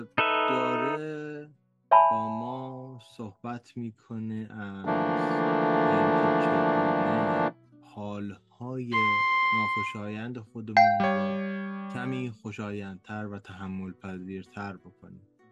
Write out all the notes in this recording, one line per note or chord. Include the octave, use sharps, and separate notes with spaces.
D#4 A4 B4 E5
C#5 E5 G#5 A5 B5
D3 E3 F3 A3 A#3 D4
C6
F5 G5
G3 C#5